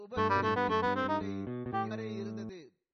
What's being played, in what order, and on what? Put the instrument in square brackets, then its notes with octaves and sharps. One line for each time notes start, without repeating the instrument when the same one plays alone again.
[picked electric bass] G2 [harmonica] A3
[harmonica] G3
[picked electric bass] B2
[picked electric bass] A2 [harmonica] A3
[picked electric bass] G2 [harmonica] B3
[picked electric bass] F#2 [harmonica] A3
[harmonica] B3
[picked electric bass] G2
[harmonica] C4
[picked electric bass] G2 [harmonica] D#4
[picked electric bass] G2
B2
B2
[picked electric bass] A2 [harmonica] G4